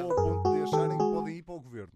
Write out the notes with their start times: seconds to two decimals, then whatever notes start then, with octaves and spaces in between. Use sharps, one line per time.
0.10 B4
0.17 F#2 G#4 A#4
0.45 G#3 F#4 G#4
0.72 D#3 G4 A4
1.00 G#3 F#4 G#4